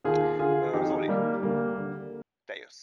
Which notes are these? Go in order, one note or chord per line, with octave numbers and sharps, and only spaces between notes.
D#2 F4 G#4
D3 F4 G#4
F2 D#4 G4
D#3 G3 A#3
D2 G3 A#3
D3